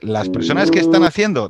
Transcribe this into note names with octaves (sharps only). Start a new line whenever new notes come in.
F#2
E2
F#2
D3
E3
E3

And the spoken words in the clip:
las personas que están haciendo